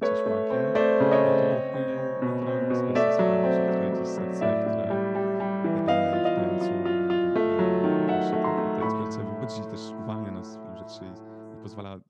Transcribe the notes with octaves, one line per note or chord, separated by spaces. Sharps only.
A3 B4 C#5
A3
C4
A3 C5 D5
C#3
C#5 D#5
C4
C4
C4
C4
B2
C4
B2
A3 D5 E5
F#3
C4
F#3
F#3
F#3
A2 D5 E5
A2
G3
G3
G3
E3
B3 D#5 F5
F4
D#5 F5
F#3
F4
F4
F4
A3
F#3
D#3
D#3 E5 F#5
A3
A#5 C6
A3
A2 B5 C#6